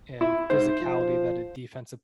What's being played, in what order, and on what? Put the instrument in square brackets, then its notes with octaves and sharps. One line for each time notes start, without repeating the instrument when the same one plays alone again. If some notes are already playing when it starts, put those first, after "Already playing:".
[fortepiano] E4
[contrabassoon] G#2 [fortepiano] C5
[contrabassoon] F3